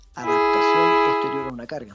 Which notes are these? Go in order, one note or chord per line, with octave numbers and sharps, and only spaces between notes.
E4 G#4